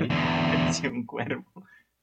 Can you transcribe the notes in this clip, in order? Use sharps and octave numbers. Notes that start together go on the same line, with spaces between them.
E2 D3